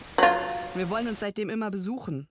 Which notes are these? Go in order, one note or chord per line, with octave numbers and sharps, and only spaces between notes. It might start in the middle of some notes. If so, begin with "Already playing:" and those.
F#3 F4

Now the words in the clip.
Und wir wollen uns seitdem immer besuchen.